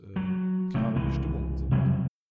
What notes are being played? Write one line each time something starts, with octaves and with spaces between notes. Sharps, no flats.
F#3
C3 A3
C2 E3 G#3
F1 C3 F#3 G3